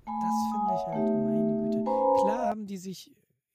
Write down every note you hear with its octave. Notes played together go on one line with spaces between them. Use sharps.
A3 G#5 B5
G#5 D#6
C#5 E5 F#5
A3 B3 D#4 G4 E5
C#4 B4 C5 G#5 A#5 B5
D#5 F5